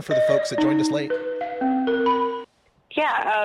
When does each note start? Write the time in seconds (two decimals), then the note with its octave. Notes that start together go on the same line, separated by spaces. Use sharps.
0.11 D#5
0.29 D5
0.58 D#4
1.10 B4
1.41 F5
1.61 C4
1.87 A#4
2.06 B5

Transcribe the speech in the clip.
for the folks that joined us late? Yeah,